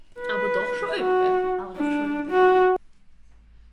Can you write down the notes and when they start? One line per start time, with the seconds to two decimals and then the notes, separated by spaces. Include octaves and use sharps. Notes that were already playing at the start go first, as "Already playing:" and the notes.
0.21 B4
0.99 F#4
1.76 D4
2.31 F#4